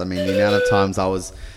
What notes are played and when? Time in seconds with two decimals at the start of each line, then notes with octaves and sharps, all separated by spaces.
0.16 D5
0.27 B4
0.32 C5
0.48 B4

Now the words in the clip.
I mean, the amount of times I was